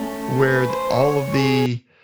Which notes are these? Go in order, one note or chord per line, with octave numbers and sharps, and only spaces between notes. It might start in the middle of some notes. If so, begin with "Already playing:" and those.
Already playing: A3 C#4 A4
B4
C5
C#5
C#5
G#4